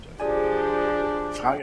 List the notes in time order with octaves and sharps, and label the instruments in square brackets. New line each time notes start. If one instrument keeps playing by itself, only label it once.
[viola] F3 G4 [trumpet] D4 [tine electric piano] G#4 D5 G#5